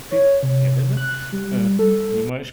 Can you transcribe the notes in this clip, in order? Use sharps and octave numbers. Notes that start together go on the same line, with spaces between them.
C#5
C3
F#6
G3
A4